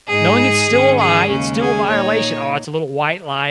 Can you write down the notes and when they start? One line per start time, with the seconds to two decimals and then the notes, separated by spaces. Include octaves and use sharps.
0.08 G#2 G#3 D#4 G#4
0.68 G#2 D#3 C#4
0.99 G#4
1.29 D#2 C#3 G#3 C#4
1.59 G#4
1.89 A#2 A#3 D#4 C#5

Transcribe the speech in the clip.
knowing it's still a lie, it's still a violation. Oh, it's a little white lie.